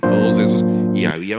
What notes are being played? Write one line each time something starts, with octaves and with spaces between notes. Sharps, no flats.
A2 F#3 A#3 D4 F4 C5